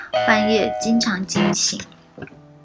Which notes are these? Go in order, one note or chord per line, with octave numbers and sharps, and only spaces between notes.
D#5 F#5
E3 F#3 G#3 D#4 F4